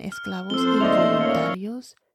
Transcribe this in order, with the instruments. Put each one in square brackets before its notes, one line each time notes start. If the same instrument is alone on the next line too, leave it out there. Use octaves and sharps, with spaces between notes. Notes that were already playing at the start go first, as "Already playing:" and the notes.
[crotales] F6
[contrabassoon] F2 [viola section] A4 C5 [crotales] E6 G7
[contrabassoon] D#1 [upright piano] A3 D5 D#5 [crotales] F7
[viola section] A#4 C#5 F5 [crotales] C#7